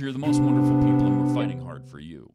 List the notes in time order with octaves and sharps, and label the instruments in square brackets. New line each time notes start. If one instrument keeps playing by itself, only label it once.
[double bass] C3 B3 [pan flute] D4